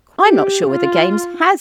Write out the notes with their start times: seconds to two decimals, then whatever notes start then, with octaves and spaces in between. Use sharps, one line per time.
0.22 G4
0.70 F4